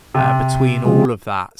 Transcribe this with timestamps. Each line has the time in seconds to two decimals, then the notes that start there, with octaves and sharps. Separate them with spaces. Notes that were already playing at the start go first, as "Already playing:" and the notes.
0.14 C3
0.85 C#3 F3 G#3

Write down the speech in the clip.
uh, between all of that.